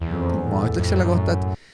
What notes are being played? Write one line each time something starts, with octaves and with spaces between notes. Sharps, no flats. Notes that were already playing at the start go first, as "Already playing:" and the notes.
Already playing: E2
F2
A2
F2
F#2
A2